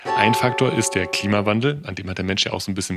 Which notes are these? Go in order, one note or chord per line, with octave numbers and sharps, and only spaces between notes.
F#4 G4 A4 C#5 G5 A5